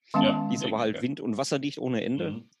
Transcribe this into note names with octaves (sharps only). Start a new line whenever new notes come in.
D#3 G#3 B3 C#4 F5 A5